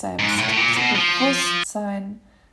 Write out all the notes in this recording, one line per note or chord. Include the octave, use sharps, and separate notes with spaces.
G#2
A2
A2
A#2
B2
F3